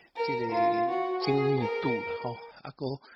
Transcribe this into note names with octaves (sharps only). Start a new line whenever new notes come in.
A#4
F4
F#4
G#4
A#4